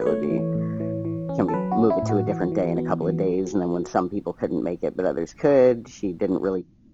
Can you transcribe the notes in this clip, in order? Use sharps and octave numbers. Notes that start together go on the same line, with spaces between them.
B4
A3 C#5
E3
A2
E3
E3
C#4
A4
F#3 B4
F#4
C#4
E4
A2
F#4
E3
E3
B3
E3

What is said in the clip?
it would be can we move it to a different day in a couple of days? And then when some people couldn't make it but others could, she didn't really